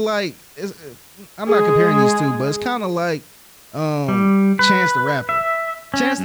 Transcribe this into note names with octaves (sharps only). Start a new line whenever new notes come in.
G#3 G#4
G3
B4
E5
C#4